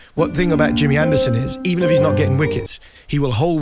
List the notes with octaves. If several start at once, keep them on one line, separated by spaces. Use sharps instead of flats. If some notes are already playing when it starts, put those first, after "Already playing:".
D4
D#2
C4
C5
G2
A#4